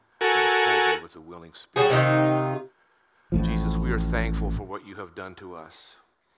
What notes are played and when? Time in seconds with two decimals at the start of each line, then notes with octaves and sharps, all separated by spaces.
0.21 F#4 A4 A#4 G#5
1.76 F#3 G3 G#4
1.90 C3 D#3 D#4 F4
3.32 A1 A2 F3